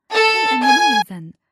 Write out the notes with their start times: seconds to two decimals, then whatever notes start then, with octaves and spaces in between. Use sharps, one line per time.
0.12 A4
0.65 G#5